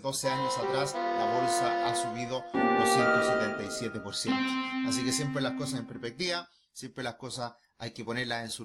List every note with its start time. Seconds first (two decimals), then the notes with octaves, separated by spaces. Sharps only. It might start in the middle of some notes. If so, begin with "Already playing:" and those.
0.25 C4 B5
0.62 G3 F#4 G4
0.95 B3 F4
2.55 F3 A#3 B3 C#4 D4 G4
3.00 D2 E3 D#5 F6
4.29 C4 G5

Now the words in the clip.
12 años atrás, la bolsa ha subido 277%. Así que siempre las cosas en perspectiva, siempre las cosas hay que ponerlas en su